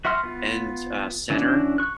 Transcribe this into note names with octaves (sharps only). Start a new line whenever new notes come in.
F#4 E5 F#5 C6 F6
B3 F4
E3 C#4 D4 F#4
C#6 F#6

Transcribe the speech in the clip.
and uh, center